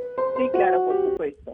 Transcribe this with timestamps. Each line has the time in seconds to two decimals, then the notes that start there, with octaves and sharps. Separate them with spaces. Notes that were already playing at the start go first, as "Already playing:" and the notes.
Already playing: B4
0.18 C5
0.36 C5
0.54 F#4
0.90 G4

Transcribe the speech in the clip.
Sí, claro, por supuesto.